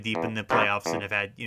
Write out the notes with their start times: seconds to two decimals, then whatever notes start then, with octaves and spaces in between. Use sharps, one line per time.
0.15 E2
0.50 C3 D#3 G3 A#3
0.86 E2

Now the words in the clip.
deep in the playoffs and have had you